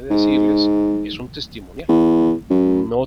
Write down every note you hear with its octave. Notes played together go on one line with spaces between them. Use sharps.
G#2
E2
F#2